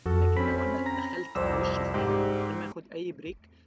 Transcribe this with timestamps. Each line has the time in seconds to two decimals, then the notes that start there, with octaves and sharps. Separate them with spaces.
0.06 F2 F#4 A4
0.37 C4 C#4 B5
0.86 A#5 A#6
1.35 C2 F2 C5 D5 E6
1.94 G#2 G4